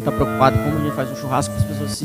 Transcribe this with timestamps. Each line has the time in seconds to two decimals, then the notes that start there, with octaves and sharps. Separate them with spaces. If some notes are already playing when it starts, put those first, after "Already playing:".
Already playing: A2
0.10 D#5
0.26 F5
0.49 E5
0.70 C#5
0.88 D#5
0.93 D5
1.26 G#2